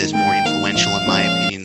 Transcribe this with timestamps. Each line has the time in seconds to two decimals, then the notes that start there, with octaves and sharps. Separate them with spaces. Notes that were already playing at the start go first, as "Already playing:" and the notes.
Already playing: G#2 D#3 A#3 D#4
0.15 G#2 G5
0.45 D#3 A#3 D#4 F5
0.74 A#1 F5
1.05 A#2 F3 G#3 C#4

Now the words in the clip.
is more influential, in my opinion,